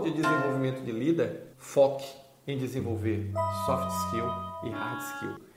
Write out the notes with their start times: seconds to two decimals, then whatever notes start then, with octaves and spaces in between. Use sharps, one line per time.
0.23 C3 C4 F4 A5
2.79 G2
3.36 D#5 E5 B5
3.67 F#2
4.72 C#4 D4